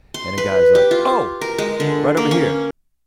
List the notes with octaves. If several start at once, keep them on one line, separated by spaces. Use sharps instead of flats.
C6
B4
G4
F4
A#4
G#3
D3
A#3
C#4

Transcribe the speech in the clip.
And the guy's like, "Oh, right over here."